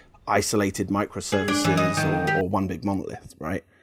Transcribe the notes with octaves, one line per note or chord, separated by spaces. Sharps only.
G#4
D4
E3
D#5
D#3
G4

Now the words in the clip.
isolated microservices or, or one big monolith, right?